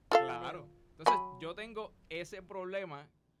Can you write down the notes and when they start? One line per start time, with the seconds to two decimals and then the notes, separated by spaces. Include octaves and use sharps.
0.11 F4 A4 F5
1.06 F#3 G#5 B5